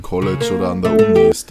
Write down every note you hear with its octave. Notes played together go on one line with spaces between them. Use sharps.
C#3
A#3
A3
A3
G4